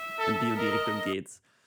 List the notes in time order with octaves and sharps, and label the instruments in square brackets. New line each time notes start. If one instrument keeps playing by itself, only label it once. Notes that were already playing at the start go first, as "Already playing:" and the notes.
Already playing: [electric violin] E5
[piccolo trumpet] A4
[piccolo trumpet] A#4 [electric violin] D#5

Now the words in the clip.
in die und die Richtung geht's.